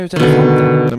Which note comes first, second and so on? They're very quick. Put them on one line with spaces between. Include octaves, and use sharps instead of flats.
D#3 B2 D3